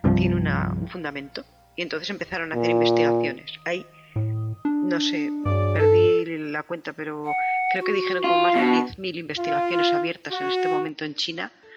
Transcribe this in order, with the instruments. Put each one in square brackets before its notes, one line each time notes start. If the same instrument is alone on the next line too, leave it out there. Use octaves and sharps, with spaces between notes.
[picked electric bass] C2 G2 C3 F3
[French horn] A#2
[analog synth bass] A2
D4
[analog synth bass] G2 [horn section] F#3 G#4 D5
[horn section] A4
[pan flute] F#5
F#4
[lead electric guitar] F4
[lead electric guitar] B2 [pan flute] D4
[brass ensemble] F4
F#4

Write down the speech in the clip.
tiene una- un fundamento y entonces empezaron a hacer investigaciones. Hay no sé, perdí la cuenta, pero creo que dijeron como más de 10.000 investigaciones abiertas en este momento en China